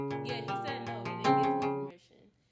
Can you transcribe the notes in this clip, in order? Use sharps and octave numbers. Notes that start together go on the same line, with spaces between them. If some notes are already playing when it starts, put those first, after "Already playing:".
Already playing: C#3
A#2
A#2
G3
A#2
A#2
F3
C#3 C4
C#3
C#3